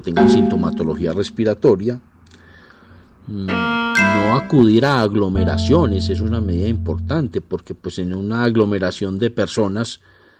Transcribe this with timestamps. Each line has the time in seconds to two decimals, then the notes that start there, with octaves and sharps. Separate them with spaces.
0.17 G#3 A#3 F#4 G4 F5
3.48 A#3
3.95 G3 E4 G6 C7 E7
5.35 F2 A3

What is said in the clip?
tengan sintomatología respiratoria, no acudir a aglomeraciones, es una medida importante porque pues en una aglomeración de personas